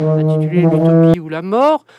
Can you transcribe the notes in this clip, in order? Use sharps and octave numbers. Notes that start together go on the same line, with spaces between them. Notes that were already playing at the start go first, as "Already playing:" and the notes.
Already playing: D#3
F3
E3
D#3
E3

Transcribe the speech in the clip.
intitulé L'utopie ou la mort.